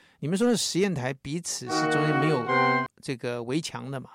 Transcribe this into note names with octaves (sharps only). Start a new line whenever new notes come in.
D#3 A#3 F#4
C3 B3 F#5 G5 C6